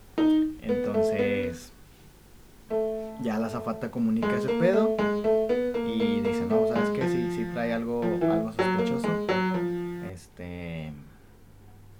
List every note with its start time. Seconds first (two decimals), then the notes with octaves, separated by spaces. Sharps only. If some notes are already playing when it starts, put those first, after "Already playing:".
0.18 D#4
0.69 B3
0.94 A3
1.19 B3
2.70 A3
4.22 G#3
4.48 A#3
4.73 A3
4.99 G#3
5.24 A3
5.49 B3
5.74 A#3
6.00 A#3
6.25 A#3
6.50 A3
6.76 G#3
7.01 F3
8.02 F3
8.21 E3
8.59 F#3
8.78 A#3
9.04 G#3
9.29 F#3
9.54 F3